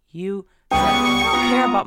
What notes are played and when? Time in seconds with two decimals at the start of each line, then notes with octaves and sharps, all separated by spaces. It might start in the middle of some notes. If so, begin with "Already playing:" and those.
0.71 C#2 G3 B3 G5 C#6 D#6
1.33 B3 F4 A#5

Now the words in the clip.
you said. I don't care about